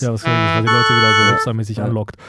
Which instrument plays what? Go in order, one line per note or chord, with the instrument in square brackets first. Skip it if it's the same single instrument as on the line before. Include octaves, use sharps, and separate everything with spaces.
[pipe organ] E3
[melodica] A4 [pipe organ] C#6 F#6